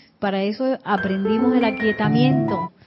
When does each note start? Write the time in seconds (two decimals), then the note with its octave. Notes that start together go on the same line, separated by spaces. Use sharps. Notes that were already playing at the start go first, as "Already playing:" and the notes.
0.98 G6
1.25 A4
1.38 C4
1.61 D7
1.80 A#6
2.04 D3
2.30 A2
2.48 B5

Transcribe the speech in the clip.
Para eso aprendimos el aquietamiento,